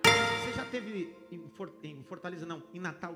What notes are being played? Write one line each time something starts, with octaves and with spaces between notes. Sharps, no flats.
A#4 F5